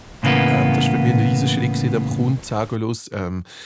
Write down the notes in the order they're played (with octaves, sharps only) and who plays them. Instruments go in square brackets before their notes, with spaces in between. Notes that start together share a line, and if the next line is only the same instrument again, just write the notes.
[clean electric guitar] A2 C#3 E3 A#3 B3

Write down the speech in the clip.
ähm, das war für mich ein riesen Schritt, dem Kunden zu sagen, los, ähm,